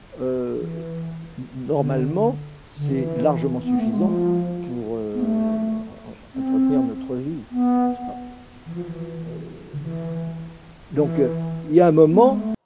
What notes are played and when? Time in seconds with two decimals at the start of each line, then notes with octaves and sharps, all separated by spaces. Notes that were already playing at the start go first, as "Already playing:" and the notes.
0.58 E3
1.73 D3
2.77 D3
2.89 E3
3.63 B3
3.76 A3
3.90 G#3
4.04 F3
5.14 B3
5.20 A3
6.34 C4
7.50 B3
8.65 E3
8.75 F3
8.85 E3
9.72 D3
9.80 E3
10.96 E3
12.11 B3
12.18 A3
12.26 G#3
12.34 A3